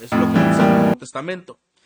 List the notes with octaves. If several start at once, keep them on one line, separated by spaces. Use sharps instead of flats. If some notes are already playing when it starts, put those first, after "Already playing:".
F2 A2
E3 G3
G3 A#3